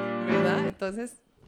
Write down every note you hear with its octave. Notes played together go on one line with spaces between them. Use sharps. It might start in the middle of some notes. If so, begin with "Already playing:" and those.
Already playing: A#2 G3 D4
A2 E3 G3 D4